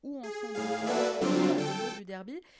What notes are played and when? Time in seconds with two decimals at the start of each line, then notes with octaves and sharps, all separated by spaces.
0.23 G#4
0.55 A2 G#4 F5
0.86 A#3 F#4 A4 B4 D5 E5
1.21 D3 F#3 G3 C4 D4 F4
1.58 A4 G5